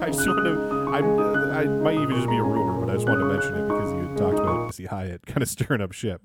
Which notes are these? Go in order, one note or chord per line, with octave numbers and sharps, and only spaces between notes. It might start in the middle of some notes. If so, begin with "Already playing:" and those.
Already playing: D#4
C#3
F#6
C#3 D#6
G#3 F#6
D#4
C#3 D#6
C#3 C#6
G#3 G#5
D#4 D#6
C#3 F#6
C#3
G#3
D#4
A#2 D#6
A#2 C#6
G#3 A#5
C#4 G#5
A#2 A#5
G#5
A#2
G#3
C#4 F#6
D#6
C#3 C#6
C#3 F#6
G#3
D#4 C#6
C#3
C#3
G#3
D#4
D#6
A#2 C#6